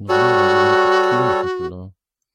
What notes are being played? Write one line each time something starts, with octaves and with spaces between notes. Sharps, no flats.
G3 F#4 A4 C#5